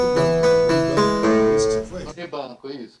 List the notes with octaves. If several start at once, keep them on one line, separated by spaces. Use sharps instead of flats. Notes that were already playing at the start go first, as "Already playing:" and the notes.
Already playing: B3
E3
B3
E3
G#3
A2